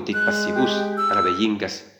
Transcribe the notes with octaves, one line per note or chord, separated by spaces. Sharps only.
G#3 F#6
G4
E6